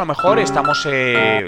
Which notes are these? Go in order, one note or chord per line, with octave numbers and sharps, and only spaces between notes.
E6
C#3 G3 C#6
E6
F6
C3 G3 F6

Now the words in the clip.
lo mejor estamos, eh,